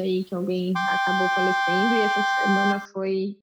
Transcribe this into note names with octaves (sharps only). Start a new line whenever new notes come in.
G5 C6 D6